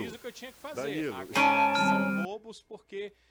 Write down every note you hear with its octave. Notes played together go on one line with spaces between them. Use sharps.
G#2 C#4 A5 D7 D#7
D#3 G3 C4 F6